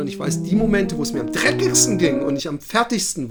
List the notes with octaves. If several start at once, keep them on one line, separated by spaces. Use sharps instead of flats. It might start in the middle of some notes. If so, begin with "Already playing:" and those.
Already playing: G3
E3
A#3
A#3
D#4
B2
D#4
C#4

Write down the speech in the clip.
Und ich weiß, die Momente, wo es mir am dreckigsten ging und ich am fertigsten